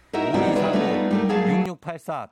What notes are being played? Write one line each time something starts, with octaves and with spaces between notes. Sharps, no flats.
D#4 E4 F#4 A#4 D#5 E5
C3 E3 G3 B3 D4 D#4
D4 F4 F#4 B4 C#5 E5
G3 A3 B3 D4 D#4 F4
G3 A3 A#4
F#3 G#4 F5 A5